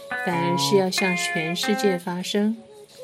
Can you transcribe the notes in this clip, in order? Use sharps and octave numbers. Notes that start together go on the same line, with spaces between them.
B3
C#3
F4
C4